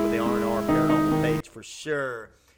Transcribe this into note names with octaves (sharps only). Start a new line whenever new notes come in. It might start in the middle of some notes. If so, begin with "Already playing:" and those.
Already playing: G#3 E4
G#3
D#3 D#4
D#4
D#3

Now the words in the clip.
with the R and R Paranormal page for sure,